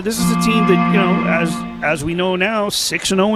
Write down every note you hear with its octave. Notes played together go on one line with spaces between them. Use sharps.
F3 A#3